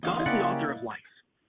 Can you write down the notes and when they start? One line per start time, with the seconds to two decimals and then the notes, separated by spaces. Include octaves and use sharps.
0.03 E2 D3 D#5 F5 C6
0.26 C#3 A#3 C#4 E4 G4 D5 F#5